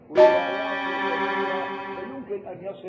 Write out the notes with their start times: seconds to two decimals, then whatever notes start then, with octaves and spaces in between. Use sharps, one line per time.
0.15 G3 C#4 F#4 D#5 A5